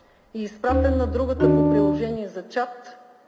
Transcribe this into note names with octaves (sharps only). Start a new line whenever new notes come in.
D#2 C#4 C5
D#3 C#4 D4 F#4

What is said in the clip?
и изпратен на другата по приложение за чат,